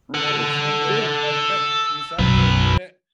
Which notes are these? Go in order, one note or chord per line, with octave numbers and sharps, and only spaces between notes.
A4 F#5
B1 F#2 F#3 B4